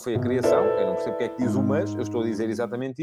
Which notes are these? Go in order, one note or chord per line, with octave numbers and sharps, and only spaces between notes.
B2
E4 A4 B4 C5 D5 E5
G#2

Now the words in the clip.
foi a criação, eu não percebo porque é que diz o mas, eu estou a dizer exatamente